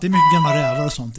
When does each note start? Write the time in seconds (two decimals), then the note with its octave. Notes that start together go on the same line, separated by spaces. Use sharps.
0.14 B5
0.48 E5